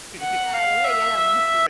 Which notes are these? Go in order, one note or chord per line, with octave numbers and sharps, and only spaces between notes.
F#5
F5
E5
E5